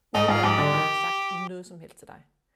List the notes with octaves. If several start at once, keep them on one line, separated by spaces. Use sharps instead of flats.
G#2 D#4
G#2 F4
G#2 G4
D3
D#3